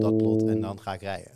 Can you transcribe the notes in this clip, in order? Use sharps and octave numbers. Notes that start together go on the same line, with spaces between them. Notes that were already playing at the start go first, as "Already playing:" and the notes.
Already playing: A2